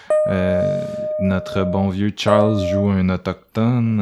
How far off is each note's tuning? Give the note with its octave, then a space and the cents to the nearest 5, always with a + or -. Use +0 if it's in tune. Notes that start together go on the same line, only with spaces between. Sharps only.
D#5 -25
D#5 -45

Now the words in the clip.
euh, notre bon vieux Charles joue un autochtone.